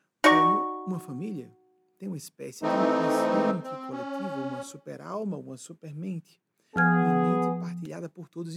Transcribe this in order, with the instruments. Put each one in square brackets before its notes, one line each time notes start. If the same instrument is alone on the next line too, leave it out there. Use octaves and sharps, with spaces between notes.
[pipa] D#4 F#4 D5 C#6
[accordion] E3 A3 C4 D#4
C4
C#4
[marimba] F3 F6 G#6 [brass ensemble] B3 G#4